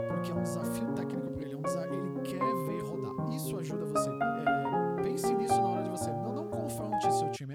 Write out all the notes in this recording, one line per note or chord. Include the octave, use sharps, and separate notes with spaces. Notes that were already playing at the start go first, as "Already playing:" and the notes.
Already playing: A#2 C#5 C#6
F3
A#2
A#3
C#3
C4
C#3
F3 C#5 C#6
C#3
C4
C3 C5 C6
G#3
C3
D#3
C3
G#3
C#3 D#5 D#6
A#3 F5 F6
C#3 F5 F6
A#5
F3 G#4 G#5
C#3 G4 G5
A#3 G4 G5
A#2 G4 G5
D#4
A#2
G#3
A#2
D#4
G#5
A#2 G4 G5